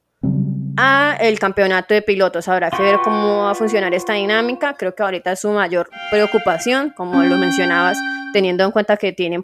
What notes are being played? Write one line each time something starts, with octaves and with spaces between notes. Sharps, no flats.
C#3 F#3 G3 C4
F4 F#4 B4 G5 C#6
F5 G5
C#4 G5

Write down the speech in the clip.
a el campeonato de pilotos. Habrá que ver cómo va a funcionar esta dinámica. Creo que ahorita es su mayor preocupación, como lo mencionabas, teniendo en cuenta que tienen